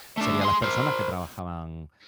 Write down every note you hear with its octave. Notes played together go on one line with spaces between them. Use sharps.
A3 D4
G#4 C6
A#4 C5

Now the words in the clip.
serían las personas que trabajaban,